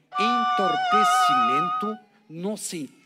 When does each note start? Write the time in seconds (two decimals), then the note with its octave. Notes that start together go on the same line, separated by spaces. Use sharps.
0.15 F#5 D6
0.91 D#6